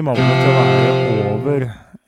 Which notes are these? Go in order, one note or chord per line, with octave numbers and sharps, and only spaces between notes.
C3 F3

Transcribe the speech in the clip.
i Malmö til å være over